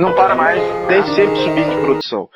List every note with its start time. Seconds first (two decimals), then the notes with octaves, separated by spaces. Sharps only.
0.07 B4
0.15 C3 C5
0.26 B2 D#5
0.36 C3
0.46 G#3
0.56 F3 G#4
0.70 G#4
0.84 G4
0.97 D#3
1.07 D4
1.17 D#4
1.27 G#4
1.38 C5
1.48 D#5
1.57 D5
1.68 B4
1.77 G#4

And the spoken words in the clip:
Não para mais. Tem é. sempre subindo de produção.